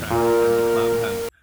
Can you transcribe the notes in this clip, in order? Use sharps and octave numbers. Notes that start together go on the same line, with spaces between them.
A#2 A#4